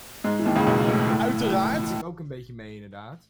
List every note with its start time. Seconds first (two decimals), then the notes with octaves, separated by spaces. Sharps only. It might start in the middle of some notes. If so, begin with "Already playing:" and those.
0.24 G#2 G#3
0.39 E3
0.46 D#2 D#3
0.55 C#2 C#3
0.67 B1 B2
0.88 A2
1.10 A2
1.52 A2